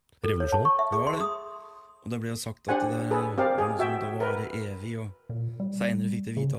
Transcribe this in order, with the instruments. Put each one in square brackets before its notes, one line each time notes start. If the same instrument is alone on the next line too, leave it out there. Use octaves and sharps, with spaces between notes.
[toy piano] A4
C#5
A5
C#6
E5
G#4
C6
D#6
[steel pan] D4 G4 C5 F#5 G#5
G#4 A4 B4
C4 G4 A#4 D5 F5
G#4
F#4 E5 G5
A#4 B4
[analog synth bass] A#2
G3
C#3